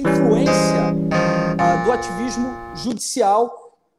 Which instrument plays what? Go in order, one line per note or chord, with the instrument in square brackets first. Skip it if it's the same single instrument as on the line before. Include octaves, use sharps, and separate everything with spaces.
[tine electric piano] E3 G3 C#4
[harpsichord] G#3 C5
D#3 F3
A#2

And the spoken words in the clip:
influência uh, do ativismo judicial